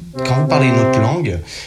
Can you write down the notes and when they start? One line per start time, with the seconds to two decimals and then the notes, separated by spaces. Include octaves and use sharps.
0.15 C3 C4
0.46 C3 C4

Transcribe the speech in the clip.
quand vous parlez une autre langue,